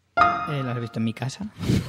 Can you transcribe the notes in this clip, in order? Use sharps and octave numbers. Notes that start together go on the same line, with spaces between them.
F5 D#6